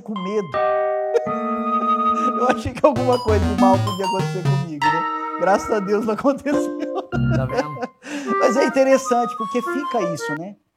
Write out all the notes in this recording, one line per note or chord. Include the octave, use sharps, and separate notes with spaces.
C6
G4 D#5 F#5 D6
A3 A#3 D#6
A#2
B5
F2
E2
B3
A2
C6
A#5
D#3
C#3
D#4 A#4 A5 A#5 E6 A6 B6
D4 F4 C5
C2 A#2 F6
C6
G4
D#4
F5
C6
D#6
C#6
F4
C6
D5
A#4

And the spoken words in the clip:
com medo. eu achei que alguma coisa de mal podia acontecer comigo, né? Graças a Deus não aconteceu. Tá vendo? Mas é interessante, porque fica isso, né?